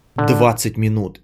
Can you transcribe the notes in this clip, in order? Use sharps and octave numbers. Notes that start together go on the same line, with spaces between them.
D3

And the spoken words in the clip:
20 минут.